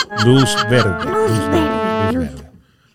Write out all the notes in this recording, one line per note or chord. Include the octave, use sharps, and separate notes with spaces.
G#3 G#5
F5
G#3 G#5
A3 F5
G#4
A3 A4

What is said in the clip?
luz verde. Luz verde, Luz luz- verde.